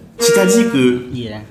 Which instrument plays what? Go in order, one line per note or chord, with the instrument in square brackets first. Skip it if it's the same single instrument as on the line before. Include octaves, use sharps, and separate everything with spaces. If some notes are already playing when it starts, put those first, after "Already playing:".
[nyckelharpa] A#3 [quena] A#4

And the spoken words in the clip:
C'est-à-dire que